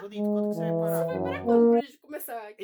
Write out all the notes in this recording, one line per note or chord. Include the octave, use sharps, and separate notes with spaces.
G#3
E3
F#2
A#3